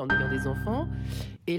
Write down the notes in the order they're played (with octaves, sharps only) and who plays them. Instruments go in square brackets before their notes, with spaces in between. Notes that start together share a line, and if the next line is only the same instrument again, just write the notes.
[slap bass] C2 G#2 [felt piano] G6